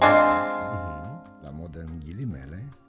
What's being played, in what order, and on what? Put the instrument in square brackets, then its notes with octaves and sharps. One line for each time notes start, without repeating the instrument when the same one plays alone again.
[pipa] G#3 C4 D4 F4